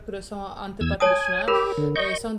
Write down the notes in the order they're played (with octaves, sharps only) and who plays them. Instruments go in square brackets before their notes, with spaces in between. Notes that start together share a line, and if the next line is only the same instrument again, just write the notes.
[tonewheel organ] E2 E6 G#6
[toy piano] C#5 A5 D#6 [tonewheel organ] G#5
[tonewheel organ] G4 [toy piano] A#4 B5
[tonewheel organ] D3
D#5 C#6 G6